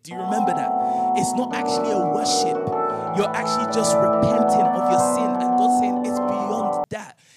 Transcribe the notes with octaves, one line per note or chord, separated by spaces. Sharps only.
B2
A3
F#3 C4
E4
B2 C4
F#3
B2
F#3
B2
F#3
F#2 D4
E3 E4
F#4
F#2 E4
E3
F#2
E3
F#2 F#4
E3 A4
A2
E3
A2 B4
E3 A4
A2 B4
D5
E3 E5
D5
A2 E5
E3
B2
F#3
B2 D5
E5
F#3
B4
B2 C5
F#3
B2
F#3
G2
D3 F#3
D5
G2 E5
C5
D3 F#3
D5
G2
D3 F#3 B4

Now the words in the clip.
Do you remember that? It's not actually a worship. You're actually just repenting of your sin. And God's saying it's beyond that.